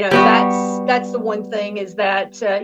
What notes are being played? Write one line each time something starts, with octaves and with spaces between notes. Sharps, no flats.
G3 B3 F#4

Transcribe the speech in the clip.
know that's that's the one thing is that uh,